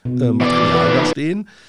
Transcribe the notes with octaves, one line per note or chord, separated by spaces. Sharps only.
B2
E3 D5
B4
F2 D#3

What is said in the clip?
äh, Material da stehen.